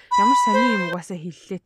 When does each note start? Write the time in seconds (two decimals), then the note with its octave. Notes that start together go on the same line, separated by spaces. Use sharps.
0.11 B5
0.53 C5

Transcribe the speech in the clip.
ямар сони юм угаасаа хэллээ.